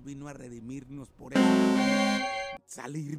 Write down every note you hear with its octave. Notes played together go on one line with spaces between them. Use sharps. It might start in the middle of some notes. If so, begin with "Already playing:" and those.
F#3 G#3 A3 C4
C#5 G5 C7